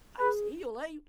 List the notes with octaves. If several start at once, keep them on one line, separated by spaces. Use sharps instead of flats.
G#4 B4